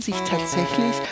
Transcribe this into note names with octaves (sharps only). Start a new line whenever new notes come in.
F#3 E4
E3
C#3
C#3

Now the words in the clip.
sich tatsächlich